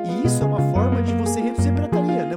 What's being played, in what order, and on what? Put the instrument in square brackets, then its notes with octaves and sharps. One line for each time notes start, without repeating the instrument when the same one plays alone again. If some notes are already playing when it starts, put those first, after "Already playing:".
Already playing: [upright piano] G#3 F4
B3
[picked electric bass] B2 [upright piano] G#3
[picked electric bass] C#3 [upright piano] G#4
[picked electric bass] C#3 [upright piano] F4
[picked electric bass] F#2 [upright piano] B3
[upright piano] A#3
A#3
G#4
F4
[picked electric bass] F#2 [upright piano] A#3
[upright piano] A#3
[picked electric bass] F3 [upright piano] G#4
[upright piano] F4